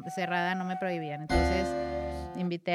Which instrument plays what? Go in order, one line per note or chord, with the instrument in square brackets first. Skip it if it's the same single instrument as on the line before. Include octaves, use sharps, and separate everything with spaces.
[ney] F#5
[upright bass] D2 C4 [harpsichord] F3 F#5 C6 [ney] D5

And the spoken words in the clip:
cerrada, no me prohibían. Entonces, invité